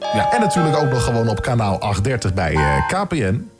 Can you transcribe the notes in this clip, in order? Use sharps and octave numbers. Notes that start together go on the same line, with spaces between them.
D5 D#5 G#5
A#4 G5 E6 G6
G5 A5 A#5 C6 F#6 G6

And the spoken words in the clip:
Ja. En natuurlijk ook nog gewoon op kanaal 830 bij eh, KPN.